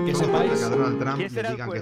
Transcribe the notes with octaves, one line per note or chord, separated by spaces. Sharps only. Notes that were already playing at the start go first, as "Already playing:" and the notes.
Already playing: F3
G#4
G4
A#3 G#4
A#4
C#3 G#4